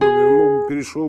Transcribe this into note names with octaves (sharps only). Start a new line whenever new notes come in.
G#4